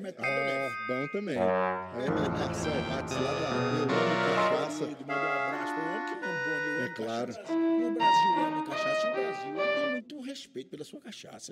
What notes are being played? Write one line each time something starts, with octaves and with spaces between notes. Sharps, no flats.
D#6 G6 C7 C#7 D#7
F#2
A1 F2 F3
D#2 G5
C3 G#4 D5 D#6
B2 G#4
F#3 F4 F#4 A#4 D5 E5
D#5 G#5 C6
C#4 G#4 E5 F5
D4 F4 F#4
B4 A#5
E4
A#5
D#4
D#5
G4
D5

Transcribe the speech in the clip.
metade oh, eu levo. Bom também. É o Marcel Hatz lá da Eu Amo Cachaça. Querido, manda um abraço para Eu Amo que não bom, eu amo é claro. Cachaça. E o Brasil ama cachaça e o Brasil tem muito respeito pela sua cachaça.